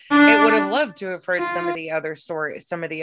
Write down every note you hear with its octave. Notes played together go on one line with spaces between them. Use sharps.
D4
F4